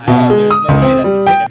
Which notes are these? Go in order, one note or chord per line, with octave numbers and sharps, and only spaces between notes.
B2
G#3
D#6
C#2
C4
G3
G5